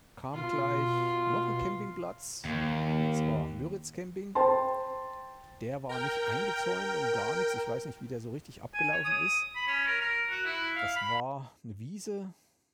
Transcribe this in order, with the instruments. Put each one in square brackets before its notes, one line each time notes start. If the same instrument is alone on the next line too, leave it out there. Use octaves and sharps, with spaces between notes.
[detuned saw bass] B2 [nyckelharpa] F4
[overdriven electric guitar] D#2
[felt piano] C5 G5 A5 C6
[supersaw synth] A#4 G5
[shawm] G#5
C#5
D#6
B5
C#4
A#4
A#4
F#4
E4
F5
B5